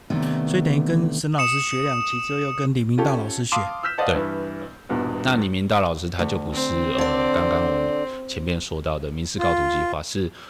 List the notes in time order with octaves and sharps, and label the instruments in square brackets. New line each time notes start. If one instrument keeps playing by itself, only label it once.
[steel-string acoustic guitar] D#2 C3 D#3 A3 B3 D4
[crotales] D#6 C#7 E7
[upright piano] C#4 F4 G4 A4
F5 A5 C6 D6 D#6
E6 F6 G6 B6 E7
C5 D5 D#5 F5 F#5 A5
G2 E3
D#1 E2 G2 B2
[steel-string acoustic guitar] D2
[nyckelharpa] C4
[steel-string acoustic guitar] D3 D5
[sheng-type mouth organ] F4